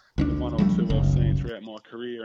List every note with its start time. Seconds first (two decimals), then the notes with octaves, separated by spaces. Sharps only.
0.18 D2 C4 D4
0.58 F3 G3 A3
0.90 F#1 B1 C#3